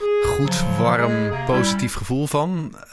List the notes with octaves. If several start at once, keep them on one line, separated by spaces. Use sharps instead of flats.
G#4
C#3 F3 F#3
G#3 G#4
C3 A#3 G#4
G3 C#4 E4